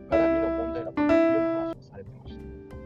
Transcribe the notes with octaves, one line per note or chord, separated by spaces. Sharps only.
E4
D4
E4